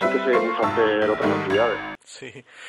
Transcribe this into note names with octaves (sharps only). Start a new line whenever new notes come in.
G3 C4 B4 E5
A3 A#3 F4 C5 C#6 C7
F1 G#2 A5 C#6 E6
A#1
G#2 D#3 G3 A3
G#1 G#6 F7